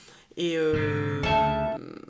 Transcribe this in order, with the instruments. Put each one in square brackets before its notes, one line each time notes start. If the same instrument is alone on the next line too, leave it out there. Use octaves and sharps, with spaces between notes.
[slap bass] G#2 C3
[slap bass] D2 [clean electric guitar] A4 E5 [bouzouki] A5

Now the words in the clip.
Et euh,